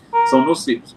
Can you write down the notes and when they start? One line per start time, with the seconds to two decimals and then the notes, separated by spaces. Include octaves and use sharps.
0.14 A#4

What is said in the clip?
são nocivos.